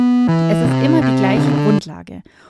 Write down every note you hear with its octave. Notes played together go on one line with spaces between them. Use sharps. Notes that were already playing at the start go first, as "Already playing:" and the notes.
Already playing: B3
E3
C3
C3
D3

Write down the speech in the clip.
es ist immer die gleiche Grundlage.